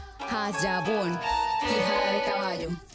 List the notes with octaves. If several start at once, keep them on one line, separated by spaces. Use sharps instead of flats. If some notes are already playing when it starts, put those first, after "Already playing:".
C#4 E4 G4
A4 C#5 G#5
A#3 B3 E4
A5 A#5
B3 C#4 D4 D5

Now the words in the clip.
Hasjabón, quijada de caballo.